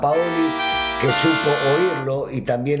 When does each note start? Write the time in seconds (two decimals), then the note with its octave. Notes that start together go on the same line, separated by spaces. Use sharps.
0.12 A#3 E4 G4 A4
0.60 G5
1.07 A3 D4 F4 F5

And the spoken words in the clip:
Paoli, que supo oírlo y también